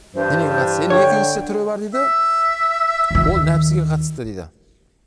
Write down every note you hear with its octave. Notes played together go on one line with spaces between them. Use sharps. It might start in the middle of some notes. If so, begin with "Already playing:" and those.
G2 E3 C5
D3 C#5 G5
E5
D#2 D#3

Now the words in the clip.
Денеге қатысты. Енді екіншісі түрі бар дейді. Ол нәпсіге қатысты дейді.